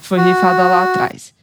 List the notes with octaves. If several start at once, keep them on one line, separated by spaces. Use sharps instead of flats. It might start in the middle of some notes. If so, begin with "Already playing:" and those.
F#4